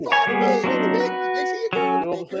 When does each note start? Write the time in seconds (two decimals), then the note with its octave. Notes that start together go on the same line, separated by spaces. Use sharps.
0.12 C#5 G#5
0.27 G3 A#3 B3 G#4
0.64 F#3 A#3 C4 D4 D#4
1.00 F#4 B4
1.73 F#3 C#4